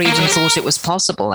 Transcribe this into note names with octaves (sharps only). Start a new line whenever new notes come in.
A#3
A#4
F#3
G4
A#4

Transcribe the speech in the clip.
even thought it was possible,